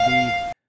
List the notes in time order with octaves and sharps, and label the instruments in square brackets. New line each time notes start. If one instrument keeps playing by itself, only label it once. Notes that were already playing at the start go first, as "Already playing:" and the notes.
Already playing: [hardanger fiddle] F5